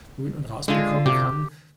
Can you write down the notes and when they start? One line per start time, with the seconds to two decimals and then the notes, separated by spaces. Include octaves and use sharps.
0.68 D3 G#3 F4
1.06 C3 G4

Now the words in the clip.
womit man rausbekommen kann,